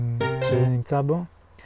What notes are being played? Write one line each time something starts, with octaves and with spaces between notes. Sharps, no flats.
C3 A#4
C5
C3